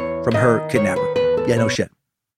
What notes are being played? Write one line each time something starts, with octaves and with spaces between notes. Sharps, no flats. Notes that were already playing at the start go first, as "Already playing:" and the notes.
Already playing: E2 C#5
D#3 D#5
D#3 C#5
B4
E2 B4
A4
B2 C#5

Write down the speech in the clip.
from her kidnapper. Yeah, no shit.